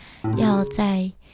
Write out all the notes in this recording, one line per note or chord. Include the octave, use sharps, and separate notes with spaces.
A2
C3
B2
C#3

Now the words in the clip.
要在